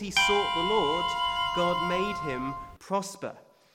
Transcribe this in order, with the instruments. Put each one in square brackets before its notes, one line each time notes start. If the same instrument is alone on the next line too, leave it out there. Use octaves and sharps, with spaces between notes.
[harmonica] F5 C6 [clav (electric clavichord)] G5 [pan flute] B5